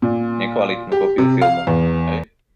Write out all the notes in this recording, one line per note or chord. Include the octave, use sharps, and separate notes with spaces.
A#2
G4
C3
F5
E2